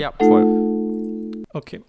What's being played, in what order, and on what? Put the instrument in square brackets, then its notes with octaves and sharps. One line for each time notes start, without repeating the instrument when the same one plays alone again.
[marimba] A3 D#4 F4 A4 F#5